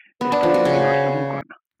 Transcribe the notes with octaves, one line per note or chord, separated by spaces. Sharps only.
B3
D4
F3
F#4
C#3